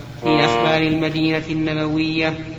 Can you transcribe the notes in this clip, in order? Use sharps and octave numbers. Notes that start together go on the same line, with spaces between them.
A#2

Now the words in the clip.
في أخبار المدينة النبوية